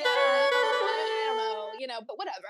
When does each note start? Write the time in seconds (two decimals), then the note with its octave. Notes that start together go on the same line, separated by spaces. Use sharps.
0.05 B4
0.16 C#5
0.51 B4
0.63 A4
0.72 B4
0.81 G4
0.87 A4